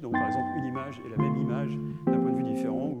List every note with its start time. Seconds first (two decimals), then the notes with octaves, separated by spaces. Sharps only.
0.12 F#2 B3 D#4 G5 C6 A6
0.75 C#6
1.15 C2 D3 D#3 A3 F4 C6
2.07 F3 A#3 C4 G4 C5